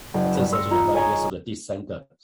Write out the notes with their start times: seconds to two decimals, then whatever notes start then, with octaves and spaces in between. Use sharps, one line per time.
0.14 F#1
0.32 G2 B4 E7
0.52 C6 E6 F6 A#6 C#7
0.71 D#4 F4 A#5 B5
0.94 G#4 C#5 D#5 G#5 A#5